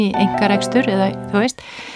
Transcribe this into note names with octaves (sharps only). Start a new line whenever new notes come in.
B2 F#5 A5
A5
E5 G5
G3
C5 E5
B2
G3